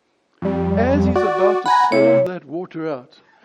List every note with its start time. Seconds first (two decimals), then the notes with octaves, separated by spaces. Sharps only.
0.42 F2 G3
1.15 F#4 D5
1.66 F#5 G#5 A#5 B5
1.92 C3 E4 C#5